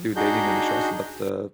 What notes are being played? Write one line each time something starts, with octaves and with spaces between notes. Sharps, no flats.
D4 D#4 F#4 G#4 G6